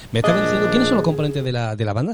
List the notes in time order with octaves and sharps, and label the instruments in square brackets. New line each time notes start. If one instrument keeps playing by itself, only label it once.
[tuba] A#1 [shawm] D4 [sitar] G#4 [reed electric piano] D#5